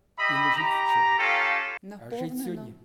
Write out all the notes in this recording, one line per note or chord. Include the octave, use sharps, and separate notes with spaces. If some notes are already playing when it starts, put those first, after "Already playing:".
G4 D#5 E5 B5
G4 A#5
C#4 F4 G4 A4 F5 G5